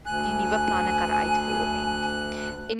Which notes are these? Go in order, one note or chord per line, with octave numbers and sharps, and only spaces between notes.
D2 G#5 F#6